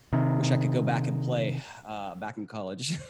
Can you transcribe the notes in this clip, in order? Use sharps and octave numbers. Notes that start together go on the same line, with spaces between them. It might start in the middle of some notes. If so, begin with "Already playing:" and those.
C3 D#3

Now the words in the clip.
wish I could go back and play uh, back in college.